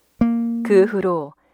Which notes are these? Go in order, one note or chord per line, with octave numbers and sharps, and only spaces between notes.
A#3